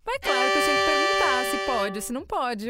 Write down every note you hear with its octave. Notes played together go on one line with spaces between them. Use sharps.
G4 D5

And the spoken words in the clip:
Mas claro que eu tinha que perguntar se pode ou se não pode.